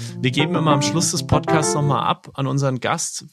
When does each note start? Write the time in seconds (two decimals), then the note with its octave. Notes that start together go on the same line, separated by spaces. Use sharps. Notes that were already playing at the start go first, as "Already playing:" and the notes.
Already playing: A#2
0.09 F3
0.24 C3
0.39 F3 G4 A#4
0.55 C3 D4
0.71 G3 D4
0.86 A2
1.02 E3
1.17 C3
1.32 E3 C4 E4
1.47 A2 E4 G4
1.62 G3 F4 A4
1.78 A2
1.93 E3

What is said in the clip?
Wir geben immer am Schluss des Podcasts nochmal ab an unseren Gast.